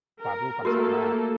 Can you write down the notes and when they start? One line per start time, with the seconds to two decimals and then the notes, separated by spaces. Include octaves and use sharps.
0.21 A#4
0.65 A3 A#3 F#4 G4 A4 A#4